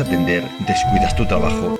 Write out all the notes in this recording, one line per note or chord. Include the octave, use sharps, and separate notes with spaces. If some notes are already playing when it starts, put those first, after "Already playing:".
C4
F#5
A3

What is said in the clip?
atender, descuidas tu trabajo